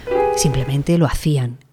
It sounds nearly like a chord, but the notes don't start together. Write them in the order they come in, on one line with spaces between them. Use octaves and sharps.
B4 G4 G#4